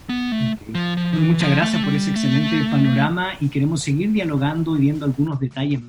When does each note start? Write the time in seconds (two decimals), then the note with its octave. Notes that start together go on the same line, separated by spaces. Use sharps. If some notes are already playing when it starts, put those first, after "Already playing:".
0.09 B3
0.32 A3
0.75 F3
0.97 F3
1.18 E3
1.40 F3
1.62 A3
1.83 G3
2.16 A3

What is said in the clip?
Okay. Bueno, muchas gracias por ese excelente panorama y queremos seguir dialogando y viendo algunos detalles